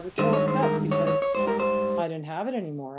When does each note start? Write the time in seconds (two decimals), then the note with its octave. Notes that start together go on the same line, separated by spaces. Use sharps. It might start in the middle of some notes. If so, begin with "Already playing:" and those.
0.18 G2 D#3 G#3 C5
0.33 C#5
0.48 C5
0.63 A#4
0.92 C#5
1.07 C#5
1.22 C#5
1.35 G#2 G3 C5
1.48 A#4
1.60 C5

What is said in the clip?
was so upset because i didn't have it anymore.